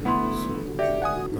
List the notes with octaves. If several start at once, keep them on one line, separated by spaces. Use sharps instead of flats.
A3 B3 E4 F#5 C6
G4 D5 E5
F#5 G#5 D#6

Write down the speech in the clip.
そう。